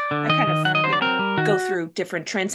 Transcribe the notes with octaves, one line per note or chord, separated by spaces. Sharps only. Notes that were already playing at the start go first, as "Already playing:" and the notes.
Already playing: D5
D3
D#3 D#5
D#3
F#3 F#5
D#5
F#3 C5
D5
C4 A#4
G3
D#3 F#4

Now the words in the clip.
I kind of, you know, go through different trends.